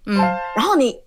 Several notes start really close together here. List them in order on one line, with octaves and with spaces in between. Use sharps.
C5 A5 F5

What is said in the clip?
嗯，然后你。